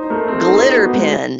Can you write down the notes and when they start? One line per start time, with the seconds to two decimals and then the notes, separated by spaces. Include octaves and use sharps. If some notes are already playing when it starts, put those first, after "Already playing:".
Already playing: D#4 C5
0.10 A3 A#4
0.28 C4 A4
0.44 D#4
0.55 G4
0.61 D#4
0.76 B3 F#4
0.94 G#3